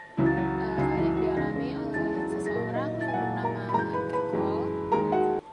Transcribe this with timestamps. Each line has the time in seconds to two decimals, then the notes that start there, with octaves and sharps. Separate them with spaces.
0.17 C#2 C#3 E3 F#3 E4
0.37 F#3 F#4
0.77 C#2 C#3 F#3 D#4
0.97 E3 E4
1.16 F#3 F#4
1.36 E2 C#3 G#3 D#4
1.56 C#4
1.76 D#4
1.95 E2 C#3 E3 G#3 E4
2.15 F#3 F#4
2.30 G#4
2.36 F#3 F#4
2.46 G#4
2.55 A#2 F#3 A#3 A#4
2.75 D#4 D#5
2.88 D#5
2.94 E4 E5
3.08 G#5
3.14 F#3 F#4 F#5
3.18 A#2
3.43 A#4 A#5
3.69 B5
3.73 F#2 E3 G#3 A#4 A#5
3.93 B4 B5
4.13 B4 B5
4.33 F#2 E3 G#3
4.92 D#2 D#3 G#3 A#4 A#5
5.12 F#4 F#5